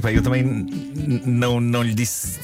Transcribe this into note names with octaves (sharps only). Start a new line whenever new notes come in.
C#4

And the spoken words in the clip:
Pá. Eu também não, não lhe disse.